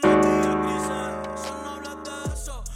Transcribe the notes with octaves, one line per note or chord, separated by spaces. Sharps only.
D#2 G#3 D#4 F#4 D5